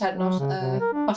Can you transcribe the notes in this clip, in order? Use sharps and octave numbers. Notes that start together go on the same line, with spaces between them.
F#3
C#3
C3
A#4
D4